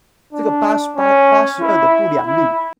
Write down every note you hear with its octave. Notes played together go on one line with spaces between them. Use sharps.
D4
C#4
E4
E4